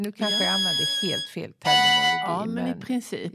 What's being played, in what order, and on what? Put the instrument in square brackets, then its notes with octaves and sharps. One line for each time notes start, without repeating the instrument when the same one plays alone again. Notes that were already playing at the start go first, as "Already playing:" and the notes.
[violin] G#6
F#5 B5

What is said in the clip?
Nu kanske ja. jag använder helt fel terminologi. Ja, men, men i princip.